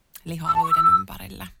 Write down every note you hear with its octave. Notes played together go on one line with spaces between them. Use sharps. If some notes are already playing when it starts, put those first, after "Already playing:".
E6
A5
C#6
E6